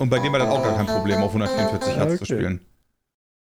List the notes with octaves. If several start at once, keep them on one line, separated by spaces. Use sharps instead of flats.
G2
A2
C3
A2
A3
A3
C4
A3
C4